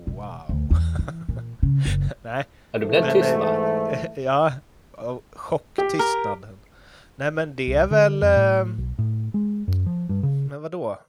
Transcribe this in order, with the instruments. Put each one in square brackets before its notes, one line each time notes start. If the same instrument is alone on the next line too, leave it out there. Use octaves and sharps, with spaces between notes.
[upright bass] E1
D2
E2
E3
A#2
C#3
F#1
[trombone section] G#2 E3 A3
[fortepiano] G4
[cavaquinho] A#4
[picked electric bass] C2
D3
F2
A2
B1
A2
G#3
F#2
F3
G2
C#3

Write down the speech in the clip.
wow. Nej. Ja, du blev tyst va? Ja, chocktystnaden. Nej men det är väl... Eh, men vad då?